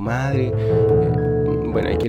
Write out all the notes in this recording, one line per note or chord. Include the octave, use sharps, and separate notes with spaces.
C2
A2
A2
E1
D2
B2
G#6
C6
A1
E2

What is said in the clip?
madre, eh, bueno, hay que